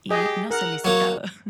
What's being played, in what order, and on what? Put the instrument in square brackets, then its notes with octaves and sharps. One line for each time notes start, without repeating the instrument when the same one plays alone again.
[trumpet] G4 [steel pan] G#4 D#5
[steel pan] A#4 [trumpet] F#5
[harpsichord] F#3 A#3 [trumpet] C#5